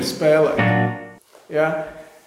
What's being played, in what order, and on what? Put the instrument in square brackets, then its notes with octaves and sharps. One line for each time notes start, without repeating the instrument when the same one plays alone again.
[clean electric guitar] A#2 F#3 A#3 D4 F#4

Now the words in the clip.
spēlēt. Ja?